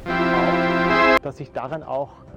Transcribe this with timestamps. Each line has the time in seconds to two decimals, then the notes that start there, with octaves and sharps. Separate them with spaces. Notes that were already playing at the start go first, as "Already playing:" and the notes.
0.06 F3 C4 E4 G4
0.89 C4 E4 G#4 C5 E5